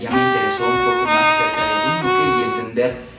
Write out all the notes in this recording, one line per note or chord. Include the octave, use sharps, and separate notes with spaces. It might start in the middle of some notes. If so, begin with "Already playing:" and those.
G4
F#4
D#4
D#4
F#4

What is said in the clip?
ya me interesó un poco más acerca de, bueno, ok, y entender